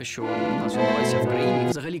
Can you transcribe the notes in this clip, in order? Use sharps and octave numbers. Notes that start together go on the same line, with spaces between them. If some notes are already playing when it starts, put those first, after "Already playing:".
D4 E4 F4 B4
A3
G#3
B3 E4 A4 C5
A3
B2
A2
B2 B3 F4 G#4
B2